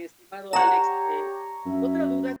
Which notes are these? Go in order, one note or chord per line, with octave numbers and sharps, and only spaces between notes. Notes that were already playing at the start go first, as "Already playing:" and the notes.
G4 C#5 F#5 A#5 E7
F#2 E5